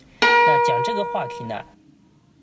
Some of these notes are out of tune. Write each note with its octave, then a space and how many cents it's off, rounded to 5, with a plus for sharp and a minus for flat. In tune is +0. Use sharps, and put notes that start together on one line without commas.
A#4 +40